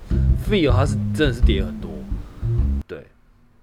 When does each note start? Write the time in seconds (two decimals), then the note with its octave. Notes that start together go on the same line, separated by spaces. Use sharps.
0.11 C2
0.29 C3
0.47 B2
0.69 G2
0.85 G#2
1.24 B2
1.42 D2
1.58 A3
1.81 G3
2.11 D4
2.42 A#2
2.58 C#2